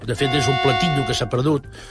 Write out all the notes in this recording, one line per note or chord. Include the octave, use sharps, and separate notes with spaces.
F#4 F5